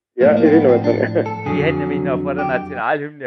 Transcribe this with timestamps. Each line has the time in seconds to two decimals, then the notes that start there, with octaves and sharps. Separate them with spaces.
0.21 A2 F3 A#3
0.37 A#3
0.46 C4
0.52 B3
0.69 C4
0.84 D4
1.26 A4
1.46 F2 D3 F#3 G#4
2.39 G4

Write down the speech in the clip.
Ja, ist in Ordnung. Ich hätte nämlich noch vor der Nationalhymne